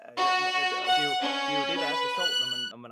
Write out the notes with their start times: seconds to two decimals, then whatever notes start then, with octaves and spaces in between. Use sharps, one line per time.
0.18 F#4
0.87 F#5
1.22 C#4
1.78 B4
2.19 F#6